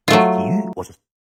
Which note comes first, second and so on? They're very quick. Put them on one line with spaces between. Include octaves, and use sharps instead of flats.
F4 A3 F#3